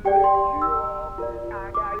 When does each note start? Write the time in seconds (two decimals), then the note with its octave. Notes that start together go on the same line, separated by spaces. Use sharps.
0.05 G4 D5 G5
0.24 C6
0.62 E6
1.18 F4 A#4 D5
1.75 D6